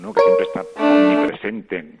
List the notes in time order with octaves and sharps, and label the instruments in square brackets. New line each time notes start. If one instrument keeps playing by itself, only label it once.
[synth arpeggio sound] A#4 C#5 D7
[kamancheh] A3 D4